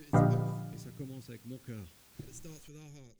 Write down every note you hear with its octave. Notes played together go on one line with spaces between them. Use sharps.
A#1 D3 G4 B4 D#5 F5